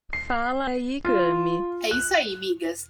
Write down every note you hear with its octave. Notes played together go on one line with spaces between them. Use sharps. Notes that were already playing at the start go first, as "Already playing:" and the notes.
C7
F4
F#6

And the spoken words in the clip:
Fala aí, Cami. É isso aí, migas.